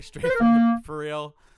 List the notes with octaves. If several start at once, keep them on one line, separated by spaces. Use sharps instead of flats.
B4
C5
A#4
A#3